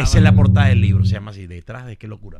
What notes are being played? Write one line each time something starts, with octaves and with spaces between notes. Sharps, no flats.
A1 F#2